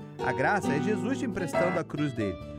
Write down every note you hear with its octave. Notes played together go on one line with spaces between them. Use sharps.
F#4 A#4 G#5
F#3 B3 G4
C#4
G#1 D#3 E5 B6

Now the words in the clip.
A graça é Jesus te emprestando a cruz dele,